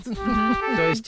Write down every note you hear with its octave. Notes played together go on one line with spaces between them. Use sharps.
G4
A4